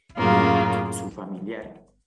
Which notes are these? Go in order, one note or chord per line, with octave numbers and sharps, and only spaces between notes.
F#2 A2 C#3 A#3 F4